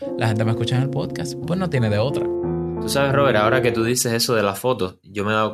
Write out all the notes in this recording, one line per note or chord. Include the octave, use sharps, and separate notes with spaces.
C#4
F3 C4
A#3
F3
B3
C#3 C4
F3
E2
A3
F3
E2
A3
A#2
F3 A#3
F3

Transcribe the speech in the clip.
La gente me escucha en el podcast, pues no tiene de otra. Tú sabes, Robert, ahora que tú dices eso de las fotos, yo me he dado